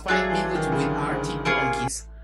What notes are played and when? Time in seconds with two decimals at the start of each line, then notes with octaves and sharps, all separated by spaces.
0.08 F#3 A3 D4 F4 G#4
0.31 E3
0.55 D#3
0.72 C#3
0.77 D3
1.11 C#3
1.45 C3 A#3 C#4 F4 G#4